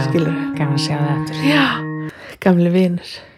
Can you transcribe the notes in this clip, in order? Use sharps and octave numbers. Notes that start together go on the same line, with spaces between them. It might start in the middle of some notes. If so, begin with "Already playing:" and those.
Already playing: D#3
C#4
D#3
D#3
D#3
D#3